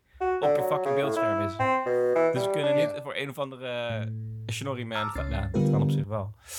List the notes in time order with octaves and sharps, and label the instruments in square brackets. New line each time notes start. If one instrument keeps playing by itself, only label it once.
[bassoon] F#4
D3
F#3
C#3
A2
E4
C4
B2
E3
G3
D4
[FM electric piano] A2
A5 A#5 D6 E6 F6
C#2 C#4 A6 C7
D3 G3 B3 F4 G4 A#4